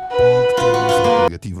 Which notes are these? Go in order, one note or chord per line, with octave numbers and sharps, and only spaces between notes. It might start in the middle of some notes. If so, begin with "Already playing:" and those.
Already playing: F#4
B4
F4 B4
F#4
F4
A#3